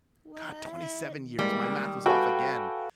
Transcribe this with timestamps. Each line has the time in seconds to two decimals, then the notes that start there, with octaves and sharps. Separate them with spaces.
1.39 G3 G#3 A#3 D5
2.06 F#4 A4 B4 F5 G5 G#5